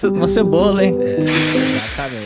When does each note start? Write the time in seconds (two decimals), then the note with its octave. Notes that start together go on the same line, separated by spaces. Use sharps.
0.03 G3
0.21 G3
0.41 G3
0.59 G3
0.79 B3
0.98 B3
1.17 D#3
1.35 D#3
1.54 C4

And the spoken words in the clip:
numa cebola, hein? É, exatamente.